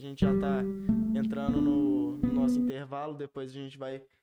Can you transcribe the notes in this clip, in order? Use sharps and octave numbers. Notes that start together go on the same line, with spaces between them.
G3
A3
B3
D4
B3